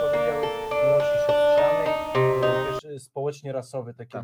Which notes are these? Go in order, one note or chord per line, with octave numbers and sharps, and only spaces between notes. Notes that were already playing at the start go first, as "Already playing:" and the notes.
Already playing: D4
A#3
A4
D4
D4
D4
D#4
D#4
C3
D#4